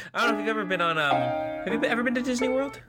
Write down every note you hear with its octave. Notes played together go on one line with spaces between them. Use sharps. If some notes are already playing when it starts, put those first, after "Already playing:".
D4 G#4 E5
C#4 D#4 F5 G5
E3 A#3 D4
A4 C#7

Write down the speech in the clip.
I don't know if you've ever been on um. Have you ever been to Disney World?